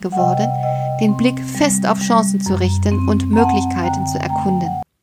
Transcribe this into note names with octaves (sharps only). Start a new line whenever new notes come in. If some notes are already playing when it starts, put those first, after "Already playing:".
Already playing: G3
F#5
C3 D#5 G5
D#5
F#5
C3 D#5 G5
C4
G3
G3
F#2
C4
A#5
C4 F#5 A5
D3 G5 A#5
A3 G5 A#5
F#5